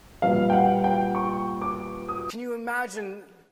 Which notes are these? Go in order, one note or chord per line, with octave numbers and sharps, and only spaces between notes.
A#2 G3 B3 F5
G5
F#5
G5
C#6
D6
D#6